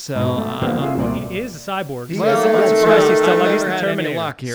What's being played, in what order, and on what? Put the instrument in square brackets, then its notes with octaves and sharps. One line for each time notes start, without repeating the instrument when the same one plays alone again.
[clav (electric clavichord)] G#2 B2
A3
D3 E3 F3 G3 A#3 B3
F4 G#4 E5
C2 A#2 D5
[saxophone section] D#3 A3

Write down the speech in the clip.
So uh, I'm. Well, he is a cyborg. He so is, I'm not surprised right. he's still I've alive. He's never the had any Terminator. luck here.